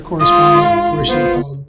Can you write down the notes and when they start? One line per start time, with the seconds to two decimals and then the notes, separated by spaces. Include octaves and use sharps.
0.20 G#2 F4 D#6
0.62 F5
1.08 B3 F4 C5